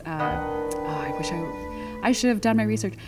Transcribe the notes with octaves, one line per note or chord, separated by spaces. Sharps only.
D#3 D4 B4 D#5 F#5 B5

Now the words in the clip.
Uh, oh, I wish I, I should have done my research.